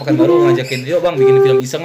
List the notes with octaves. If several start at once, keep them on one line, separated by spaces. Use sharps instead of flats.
D#4
E4
F4
G4